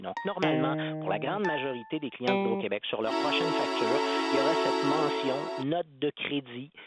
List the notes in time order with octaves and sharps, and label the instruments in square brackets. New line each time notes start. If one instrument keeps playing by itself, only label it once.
[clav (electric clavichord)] A#5
D#3
A5
G3
[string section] C#4 E4 F#4 A4 E5 A#5